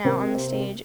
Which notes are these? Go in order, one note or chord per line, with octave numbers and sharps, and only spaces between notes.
C3 A#3 C4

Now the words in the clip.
out on the stage